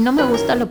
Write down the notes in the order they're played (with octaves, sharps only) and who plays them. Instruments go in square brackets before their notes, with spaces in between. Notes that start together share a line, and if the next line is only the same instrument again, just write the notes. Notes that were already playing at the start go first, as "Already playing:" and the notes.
[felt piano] F#2 D#3 F#3 C#4 E4 [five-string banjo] B4
[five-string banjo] A#4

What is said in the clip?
no me gusta lo